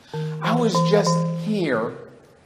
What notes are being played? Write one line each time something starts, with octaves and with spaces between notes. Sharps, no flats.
D#3
E3
E3
E3